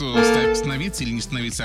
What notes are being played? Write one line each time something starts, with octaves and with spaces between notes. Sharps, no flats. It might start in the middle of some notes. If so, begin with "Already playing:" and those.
A#3 A4